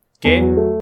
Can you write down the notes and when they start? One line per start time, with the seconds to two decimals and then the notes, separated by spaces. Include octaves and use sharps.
0.25 E2
0.40 F#3
0.57 A3